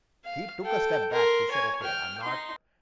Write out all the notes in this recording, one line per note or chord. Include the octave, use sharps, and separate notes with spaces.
F5
A4 G5
A#4 C6
C#5 G#5
G5 F6
D#4 C6